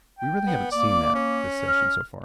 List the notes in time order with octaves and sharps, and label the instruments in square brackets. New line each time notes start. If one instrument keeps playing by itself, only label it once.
[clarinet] G5
[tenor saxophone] B3
[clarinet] A#3 [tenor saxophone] D5
[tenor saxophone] C#4
[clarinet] F6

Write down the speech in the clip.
we really haven't seen that this session so far.